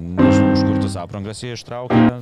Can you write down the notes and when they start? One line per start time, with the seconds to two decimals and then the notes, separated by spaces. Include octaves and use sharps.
0.18 G2 D#3 C4
1.90 A#2 A#3 D#4 G4